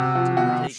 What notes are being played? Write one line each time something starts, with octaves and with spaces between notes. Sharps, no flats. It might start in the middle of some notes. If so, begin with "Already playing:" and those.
Already playing: C3 F#4
F3 F#4
B2 F#4